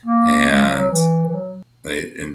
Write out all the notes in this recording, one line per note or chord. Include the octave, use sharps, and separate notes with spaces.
A#3
G#3
F#3
F#3
E3
E3
F#3